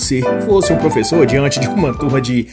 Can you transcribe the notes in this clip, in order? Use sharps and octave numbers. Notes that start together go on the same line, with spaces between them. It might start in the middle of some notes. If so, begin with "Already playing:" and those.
B4
A2 G3 B3 D5
D5
A2 G3 B3 E5
G5
A5
G5
A2 G3 B3 D5
E5
D5
A2 G3 B3 E5
G5
A5
D6
D3 A3 D6
D6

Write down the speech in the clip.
se fosse um professor diante de uma turma de